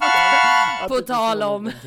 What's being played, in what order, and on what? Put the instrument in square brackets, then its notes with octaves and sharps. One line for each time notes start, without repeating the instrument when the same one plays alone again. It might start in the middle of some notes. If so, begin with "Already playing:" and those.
[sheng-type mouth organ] F5 F#5 A5 B5 C#6 F6